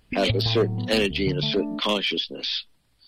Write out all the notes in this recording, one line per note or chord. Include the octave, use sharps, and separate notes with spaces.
B3
A2
A2
F#3
B3
D2
D2
D3
A3
D4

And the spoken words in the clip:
Has a certain energy and a certain consciousness